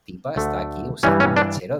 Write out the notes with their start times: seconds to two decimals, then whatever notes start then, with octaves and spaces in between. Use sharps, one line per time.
0.36 D2 D3 A3
1.03 G2 E3 G3 C#4
1.20 C#4
1.36 D4